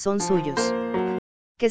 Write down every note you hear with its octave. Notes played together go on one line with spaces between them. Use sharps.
F3
A#3 C5
F#3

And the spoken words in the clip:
son suyos. Que